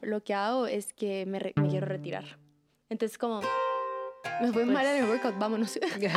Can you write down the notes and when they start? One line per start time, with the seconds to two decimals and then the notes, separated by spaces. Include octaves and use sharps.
1.57 D3
3.41 G4 A#4 C5
4.24 D#3 F4 G5 G#5
4.53 D#4
5.02 C4 G4 B4 G5